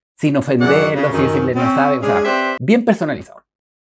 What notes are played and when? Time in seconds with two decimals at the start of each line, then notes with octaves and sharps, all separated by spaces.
0.61 F#2 C#3 E3 F#3 D5 F#5
0.95 C#3
1.12 F#2 D#3
1.55 C4 C#4
2.02 G#3 C#4 D4 G#4
2.25 C4 G4 B4 C5 D5 E5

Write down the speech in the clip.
sin ofenderlos y decirles no sabe, o sea, bien personalizado.